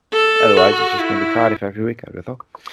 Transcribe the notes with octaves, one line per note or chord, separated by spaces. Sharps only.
A4
F#4
E4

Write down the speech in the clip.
Otherwise, it's just going to be Cardiff every week, I would have thought.